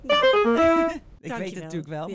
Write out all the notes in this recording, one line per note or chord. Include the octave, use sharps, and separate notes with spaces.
D5
C5
G#4
A#3
E4